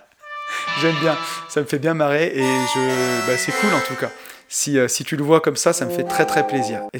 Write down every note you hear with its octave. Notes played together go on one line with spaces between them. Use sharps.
D5
E3
D4 A#5
F#3 E5
B3 C4 A4
F3
G#2 G5